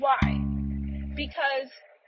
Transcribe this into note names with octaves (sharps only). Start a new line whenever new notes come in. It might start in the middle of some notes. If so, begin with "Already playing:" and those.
C#2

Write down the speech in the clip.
why. Because